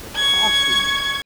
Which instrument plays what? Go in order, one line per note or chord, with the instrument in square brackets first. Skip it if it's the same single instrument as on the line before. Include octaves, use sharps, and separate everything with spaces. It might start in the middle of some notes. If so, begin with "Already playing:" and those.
[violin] C#6 G#6